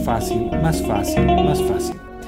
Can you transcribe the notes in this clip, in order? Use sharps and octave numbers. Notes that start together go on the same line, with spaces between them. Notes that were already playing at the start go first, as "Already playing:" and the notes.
Already playing: C#2 C#3 F#3 A#3 D#4
F4
F#4
F4
C#2 C#3 F#3 A#3 D#4
C#4
F4
D#4
D#4
C#2 C#3 F#3 A#3 F4
F4
F#4
F#4